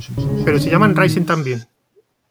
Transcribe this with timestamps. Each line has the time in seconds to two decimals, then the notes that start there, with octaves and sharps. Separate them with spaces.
0.18 C#3
0.29 G#3
0.40 D3
0.52 C#4
0.63 D#3